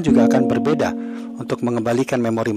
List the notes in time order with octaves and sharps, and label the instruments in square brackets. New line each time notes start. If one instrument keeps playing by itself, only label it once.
[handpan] A#3 C#4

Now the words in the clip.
juga akan berbeda untuk mengembalikan memori